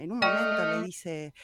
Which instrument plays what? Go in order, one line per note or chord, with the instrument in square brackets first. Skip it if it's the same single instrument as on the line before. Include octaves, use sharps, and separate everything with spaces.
[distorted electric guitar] A3 [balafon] D5 G5 C#6 [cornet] D#5 [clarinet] F6